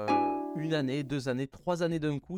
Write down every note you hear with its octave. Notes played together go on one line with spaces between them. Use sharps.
D4 E4 F#4 G#5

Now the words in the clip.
une année, deux années, trois années d'un coup.